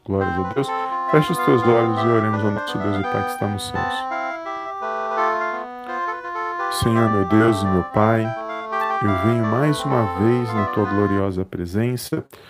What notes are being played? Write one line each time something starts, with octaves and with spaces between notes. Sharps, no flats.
C4 C5
B4
C4
A4
F4
E5
F5
B3
F5
C4 F5
G4 E5
D4 B4
C5
B3
E5
F5
B3 G5
B3
C4 A5
E4 F5
G4 E5
A3 B4
B4
F4 A4
F5
B3
F4 C5
A4
B4
F4
A4
G4 B4
C5
G4 E5
D5
A3 E5
C4 D5
E5
E4 F5
G5
A3
F5
G4 G5
A5
G5
E4 F5
A3 D5
B4
C4
A4
B3
F4 F5
E5
D5
C5
F4 B4